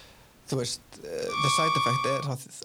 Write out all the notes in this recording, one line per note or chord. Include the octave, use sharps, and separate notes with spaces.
C#6 D6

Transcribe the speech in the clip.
þú veist, uh, the side effect er að,